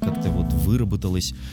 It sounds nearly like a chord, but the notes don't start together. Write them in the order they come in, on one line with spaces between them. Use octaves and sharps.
A3 D#3 B3 E3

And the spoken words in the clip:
как-то вот выработалось,